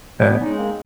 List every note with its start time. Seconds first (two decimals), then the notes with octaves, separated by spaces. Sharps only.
0.22 B3 D4 E4
0.41 G#3 C#4 D#4
0.57 A#3 C4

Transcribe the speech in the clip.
Uh,